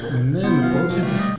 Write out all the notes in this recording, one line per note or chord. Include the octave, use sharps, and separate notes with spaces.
B3 E4 C5
F#3 F5
F5
B2
G3 A3
D#5